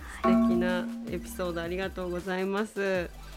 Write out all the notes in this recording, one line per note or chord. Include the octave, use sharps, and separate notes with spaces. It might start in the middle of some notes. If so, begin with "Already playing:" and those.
A#3 F#4 E5 C#6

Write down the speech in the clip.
素敵なエピソードありがとうございます。